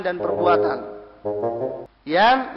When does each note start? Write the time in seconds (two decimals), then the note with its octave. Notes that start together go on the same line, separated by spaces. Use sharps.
0.19 G#2
0.28 G2
0.37 G#2
1.25 G#2
1.42 A#2
1.60 C3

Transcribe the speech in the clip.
dan perbuatan yang